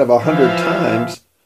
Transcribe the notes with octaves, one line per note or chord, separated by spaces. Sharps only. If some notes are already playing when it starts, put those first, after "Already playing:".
E3 F3 E5 F5